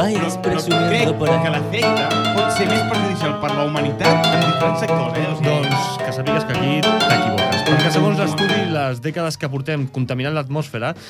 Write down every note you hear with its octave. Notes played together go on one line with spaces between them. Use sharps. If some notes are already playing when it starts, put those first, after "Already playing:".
Already playing: A#2
F#3
A#2
A2 F5
A2
E3
A2
A3 F#5
F5
A2 E5
F5
A3 F5
F#5
A2 F5
F#5
G#3 G5
G#3
G#3
A2
E3 F#5
F5
C3
E5
E3
E3
D#3
C3
G5
G3 F#5
C3
A3
F#3
A3 G5
F5
F#3 F#5
C3 G5
A5
D#3 G#5
G5
D#3
D#3
G#5
A2 G5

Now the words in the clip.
Vayas presumiendo crec por ahí. que l'efecte pot ser més perjudicial per la humanitat en diferents sectors, eh? O sigui, Doncs que sàpigues que aquí t'equivoques, perquè segons l'estudi, les dècades que portem contaminant l'atmosfera